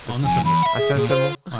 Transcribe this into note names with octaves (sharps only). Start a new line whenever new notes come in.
F2 G#5
E2 B5
E5 F#5
G#4
A#2 G#4
F4 C5